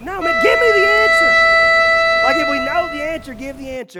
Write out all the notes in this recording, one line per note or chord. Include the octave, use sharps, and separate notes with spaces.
E5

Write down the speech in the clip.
no, man, give me the answer. Like, if we know the answer, give the answer.